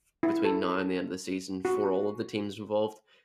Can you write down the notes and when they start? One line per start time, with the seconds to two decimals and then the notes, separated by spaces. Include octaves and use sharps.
0.23 E4
0.44 A4
1.65 F#4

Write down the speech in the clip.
between now and the end of the season for all of the teams involved,